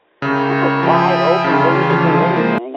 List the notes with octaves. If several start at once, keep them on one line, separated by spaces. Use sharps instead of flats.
C#3 G#3 E4 G4 A#4 C#5
F3 E4 G#4 E5 G5
C#3 G3 A#3 C#4 F4
C#3
E3
F3
F3 G3 C4 E4 G#4 C5
G#3
A#3